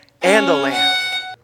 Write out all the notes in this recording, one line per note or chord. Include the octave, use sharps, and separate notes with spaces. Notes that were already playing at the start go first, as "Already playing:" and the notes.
C#4
F#5